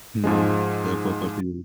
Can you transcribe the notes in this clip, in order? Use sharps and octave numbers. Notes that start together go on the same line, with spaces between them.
G#2 F3 G#3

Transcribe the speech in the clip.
Hmm. Aku, aku rasa